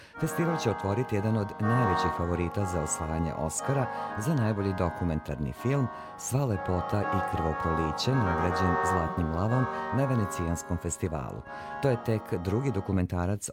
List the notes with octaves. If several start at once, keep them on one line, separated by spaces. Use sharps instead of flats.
F#2 D#3 A#3 D#4 A#4
C#5
A#4
G#4
F#2 D#3 A#3 D#4
F#2 D#3 A#3 D#4
F#2 D#3 A#3 D#4 F#4
G#2 D#3 A#3 C#4
G#2 D#3 A#3 C#4 G#4
G#2 D#3 A#3 C#4
G#2 D#3 A#3 C#4 D#5
C#5
D#5
D#2 C#3 G#3 D#4 C#5
D#5
C#5
D#2 C#3 G#3 D#4 G#4
D#2 C#3 G#3 D#4
D#2 C#3 G#3 D#4 F#4
G#2 D#3 F#3 C#4
G#2 D#3 F#3 C#4 C#5
D#5
G#2 D#3 F#3 C#4 C#5
C#5
D#5
G#2 D#3 F#3 C#4 C#5
D#2 D#3 F#3 A#3 D#4
C#5
A#4
G#4
D#2 D#3 F#3 A#3 D#4 F#4
D#2 D#3 F#3 A#3 D#4
D#2 D#3 F#3 A#3 D#4 C#5
D#5
D#2 C#3 G#3 C#4 C#5
D#2 C#3 G#3 C#4
D#2 C#3 G#3 C#4
D#2 C#3 G#3 C#4 C#5
C#5
A#2 F#3 A#3 C#4 D#5
A#2 F#3 A#3 C#4